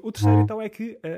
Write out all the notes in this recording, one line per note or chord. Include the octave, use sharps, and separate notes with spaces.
G#2